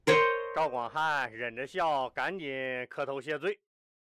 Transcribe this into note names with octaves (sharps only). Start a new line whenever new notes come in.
A#4 C5 C#5 D#5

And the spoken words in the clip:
赵广汉忍着笑，赶紧磕头谢罪。